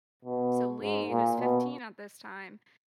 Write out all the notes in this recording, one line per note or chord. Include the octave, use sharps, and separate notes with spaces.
B2
G#2
A#2
B2